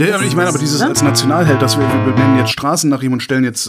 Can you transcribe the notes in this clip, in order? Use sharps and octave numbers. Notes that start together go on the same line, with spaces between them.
B2
A2
A#2
A2
A2
G#2
A2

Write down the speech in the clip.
Ja, ja ich meine, aber dieses ne? als Nationalheld, dass wir, wir benennen jetzt Straßen nach ihm und stellen jetzt.